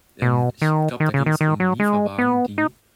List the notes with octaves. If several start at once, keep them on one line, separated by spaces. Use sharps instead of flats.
B2
D#3
D#3
C#3
D#3
D#3
F#3
G#3
B3
D#4